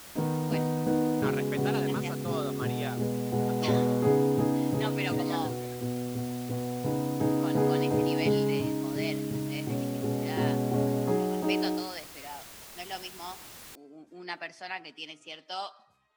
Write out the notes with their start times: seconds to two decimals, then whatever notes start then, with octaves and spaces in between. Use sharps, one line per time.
0.15 D#3 B3 D#4
0.51 D#3 B3 D#4
0.86 D#3 B3 D#4
1.21 C#3 G#3 B3 F#4
1.56 C#3 G#3 B3 F#4
1.92 C#3 G#3 B3 F#4
2.26 C#3 G#3 B3 F#4
2.61 B2 G#3 B3
2.97 B2 G#3 B3
3.32 B2 G#3 B3
3.68 B2 G#3 B3
4.02 C#3 B3 D#4 G#4
4.38 C#3 B3 D#4 G#4
4.73 C#3 B3 D#4 G#4
5.09 C#3 B3 D#4 G#4
5.43 B2 B3 F#4
5.78 B2 B3 F#4
6.15 B2 B3 F#4
6.49 B2 B3 F#4
6.84 C#3 B3 D#4 G#4
7.20 C#3 B3 D#4 G#4
7.55 C#3 B3 D#4 G#4
7.90 C#3 B3 D#4 G#4
8.25 C#3 G#3 D#4
8.60 C#3 G#3 D#4
8.95 C#3 G#3 D#4
9.31 C#3 G#3 D#4
9.67 B2 G#3 C#4
10.02 B2 G#3 C#4
10.37 B2 G#3 C#4
10.71 B2 G#3 C#4
11.07 F#3 D#4 G#4
11.42 F#3 D#4 G#4